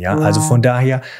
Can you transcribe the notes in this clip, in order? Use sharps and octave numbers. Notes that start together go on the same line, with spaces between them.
D#3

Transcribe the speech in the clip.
Ja, also von daher